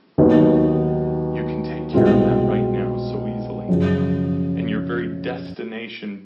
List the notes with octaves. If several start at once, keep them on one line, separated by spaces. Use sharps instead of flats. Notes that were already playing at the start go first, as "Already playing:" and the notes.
D#2 D#3 F#3 B3
C2 B2 G#3 C4 F4
F#2 C#3 F3